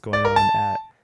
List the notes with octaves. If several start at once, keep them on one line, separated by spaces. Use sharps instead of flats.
D5
A#4
A5